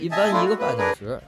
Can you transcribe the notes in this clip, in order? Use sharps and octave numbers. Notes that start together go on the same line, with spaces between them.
D#5 E5 G#5 A5
A3 D4 E4 F4
F#4
A#3 B4
D4 G#4 A#4 B4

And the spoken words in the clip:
一般般一个半小时。